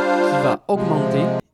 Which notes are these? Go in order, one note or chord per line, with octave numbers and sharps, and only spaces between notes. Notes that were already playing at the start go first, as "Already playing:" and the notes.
Already playing: G3 D4 F4 C5 F5
C3 F3 G#3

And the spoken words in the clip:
qui va augmenter.